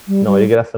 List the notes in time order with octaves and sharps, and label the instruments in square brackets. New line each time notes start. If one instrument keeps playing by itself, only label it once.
[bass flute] G3
G3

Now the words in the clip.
não, Ari Graça